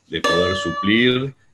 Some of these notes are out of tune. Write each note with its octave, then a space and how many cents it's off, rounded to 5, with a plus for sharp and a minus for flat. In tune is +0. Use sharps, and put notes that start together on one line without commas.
D5 -30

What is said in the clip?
poder suplir,